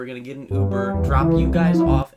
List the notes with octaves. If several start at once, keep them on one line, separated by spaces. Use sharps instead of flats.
G2
G3
E2
C#2
E3
C2
F3
E4
C#2